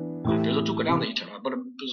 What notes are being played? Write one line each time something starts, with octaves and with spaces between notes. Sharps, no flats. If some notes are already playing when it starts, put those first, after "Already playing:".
Already playing: E3 B3 D4
A2 E3 A3 E4 G4
C3 E3 B3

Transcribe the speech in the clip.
啊，比如说诸葛亮的一条啊，不能不